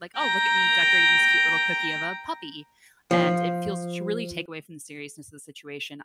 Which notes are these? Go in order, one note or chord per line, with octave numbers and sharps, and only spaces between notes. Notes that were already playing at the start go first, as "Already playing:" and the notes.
G5 A#5
F3